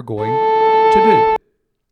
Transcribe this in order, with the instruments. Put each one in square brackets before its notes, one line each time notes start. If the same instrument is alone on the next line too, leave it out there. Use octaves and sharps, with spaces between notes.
[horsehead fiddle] A4